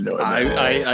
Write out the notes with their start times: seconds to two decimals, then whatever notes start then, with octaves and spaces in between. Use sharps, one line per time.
0.28 D#5
0.44 A1 A4 B4 C#5 G#5 G6
0.70 A#4